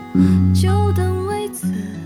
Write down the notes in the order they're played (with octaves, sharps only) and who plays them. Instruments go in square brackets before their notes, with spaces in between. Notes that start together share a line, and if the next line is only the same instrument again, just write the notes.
[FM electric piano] F#2